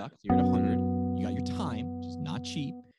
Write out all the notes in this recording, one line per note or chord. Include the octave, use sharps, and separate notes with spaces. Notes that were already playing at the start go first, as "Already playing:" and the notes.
F#2 B3